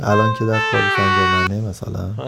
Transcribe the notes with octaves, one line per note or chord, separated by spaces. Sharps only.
C5
A4
G4
F#4